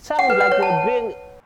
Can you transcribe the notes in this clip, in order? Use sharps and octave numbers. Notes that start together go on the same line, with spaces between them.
F#5
B4
F#5
C#5
A5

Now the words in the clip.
sound like we're being